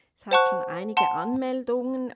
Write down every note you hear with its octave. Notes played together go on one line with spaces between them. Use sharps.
C5 F#5 A5 C#6 F#6
F#5 A5 C6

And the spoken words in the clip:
Es hat schon einige Anmeldungen.